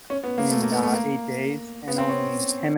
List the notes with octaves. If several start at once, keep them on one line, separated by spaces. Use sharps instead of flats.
C#4
B3
A#3
A3
A#3
B3
A3
A#3
B3
C4
C#4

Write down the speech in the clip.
in uh, eight days, and only him